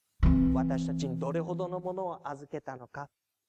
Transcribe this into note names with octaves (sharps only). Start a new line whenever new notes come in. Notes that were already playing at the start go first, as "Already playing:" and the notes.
E3 C4